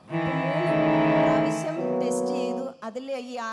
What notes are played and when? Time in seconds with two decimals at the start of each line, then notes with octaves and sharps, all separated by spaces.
0.10 D#3 E3 E4
0.66 C#3 A3 D#4
1.76 F#3 A#3 B3